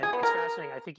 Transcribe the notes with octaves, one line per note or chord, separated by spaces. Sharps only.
G#4
B3
A#4